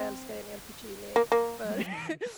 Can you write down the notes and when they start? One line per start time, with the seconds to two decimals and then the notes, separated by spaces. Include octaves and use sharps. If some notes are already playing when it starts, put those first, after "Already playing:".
Already playing: C4
1.16 A#3
1.32 A#3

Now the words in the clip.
älskaren i en Puccini för, mm.